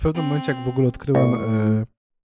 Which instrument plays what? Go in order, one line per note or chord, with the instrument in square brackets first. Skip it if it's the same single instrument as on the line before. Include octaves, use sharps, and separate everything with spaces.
[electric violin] C4
[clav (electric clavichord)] C2 [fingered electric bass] A2 [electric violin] C#6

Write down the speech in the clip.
pewnym momencie, jak w ogóle odkryłem, y,